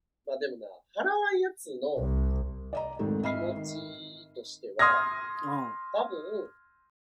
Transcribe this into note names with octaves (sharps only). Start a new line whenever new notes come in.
C2
D5 D#5 A#5
F2 G#2 D#3 A3 C4
G#1 D#5 E5 B5 F6 C7
D#3
C6 D#6 F6 G#6 A#6